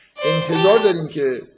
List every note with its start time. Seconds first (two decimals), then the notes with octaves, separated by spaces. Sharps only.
0.17 C5 D5
0.51 G4 A5